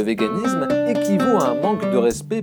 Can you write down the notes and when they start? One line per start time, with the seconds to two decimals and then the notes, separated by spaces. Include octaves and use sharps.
0.19 A3
0.44 C4
0.70 D4
0.95 D4
1.20 C4
1.45 D4
1.63 A3
1.82 G3